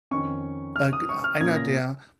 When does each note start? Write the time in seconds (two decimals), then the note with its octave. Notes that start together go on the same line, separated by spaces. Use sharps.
0.11 F2 D#3 C#4 C#6
0.76 F6
0.93 D#6
1.09 C#6
1.24 F6
1.41 A#2 A#3 C#4 G#6
1.56 A#6